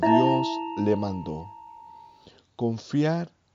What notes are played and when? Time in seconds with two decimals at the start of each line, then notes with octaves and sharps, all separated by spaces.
0.03 E4 E5 A5 A#5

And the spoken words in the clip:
Dios le mandó. Confiar